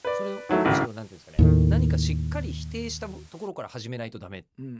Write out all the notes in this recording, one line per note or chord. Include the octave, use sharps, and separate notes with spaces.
B4 D5
D#3 F#3 A3 E4
G#1 C#2 A2 F#4
D#2 A2 D#3